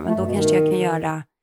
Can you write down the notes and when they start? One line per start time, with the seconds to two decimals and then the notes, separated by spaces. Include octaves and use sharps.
0.07 A3
0.16 G2
0.25 B2
0.34 D#3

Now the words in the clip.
men då kanske jag kan göra,